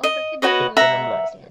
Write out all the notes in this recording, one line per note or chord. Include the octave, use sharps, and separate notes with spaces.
D#5
F#4 B4 C#5 D#5
E5 F#5 A#5